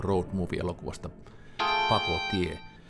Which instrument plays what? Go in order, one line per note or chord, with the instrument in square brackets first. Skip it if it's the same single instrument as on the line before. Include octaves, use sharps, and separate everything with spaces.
[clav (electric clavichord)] A3 F4 G#4 [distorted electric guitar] G5 [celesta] A5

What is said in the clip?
road movie-elokuvasta Pakotie.